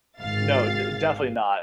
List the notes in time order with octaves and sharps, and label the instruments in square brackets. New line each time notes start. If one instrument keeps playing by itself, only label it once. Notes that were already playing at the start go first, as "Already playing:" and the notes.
[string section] G#1 F5 A6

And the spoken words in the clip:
No, d- definitely not.